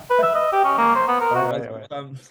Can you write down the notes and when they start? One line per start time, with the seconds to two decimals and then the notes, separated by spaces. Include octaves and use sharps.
0.10 B4
0.23 E5
0.35 D#5
0.53 G4
0.64 C#4
0.78 A#3
0.95 C5
1.08 B3
1.21 A#4
1.35 F#4